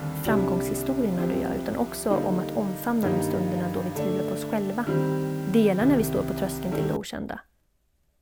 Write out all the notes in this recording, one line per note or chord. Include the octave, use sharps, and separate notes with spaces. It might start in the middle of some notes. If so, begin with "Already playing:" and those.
Already playing: D#2 D3 G3 C4
C2 C3 G3 D4
C2 C3 F3 C4 G4
D3 G3 A#3 D#4
G2 D#3 A#3 D#4 G4
D3 A3 D4
D#3 G3 C4
C2 C3 D#3
D#3 A3 D4 G4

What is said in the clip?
framgångshistorierna du gör utan också om att omfamna de stunderna då vi tvivlar på oss själva. Dela när vi står på tröskeln till det okända.